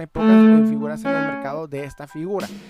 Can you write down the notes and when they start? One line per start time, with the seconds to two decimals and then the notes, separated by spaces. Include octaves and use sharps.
0.17 A3
1.05 C#4